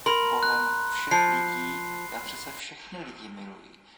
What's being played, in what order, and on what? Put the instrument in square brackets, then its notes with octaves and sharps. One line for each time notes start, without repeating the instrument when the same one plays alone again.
[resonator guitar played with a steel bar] A#4 [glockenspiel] B5 C6
[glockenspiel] F#6
[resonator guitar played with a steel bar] F3 [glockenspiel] C7